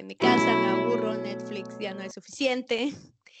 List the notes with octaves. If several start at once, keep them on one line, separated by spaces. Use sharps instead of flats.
B2 F#3 A3 C#4 E4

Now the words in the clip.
en mi casa? Me aburro, Netflix ya no es suficiente.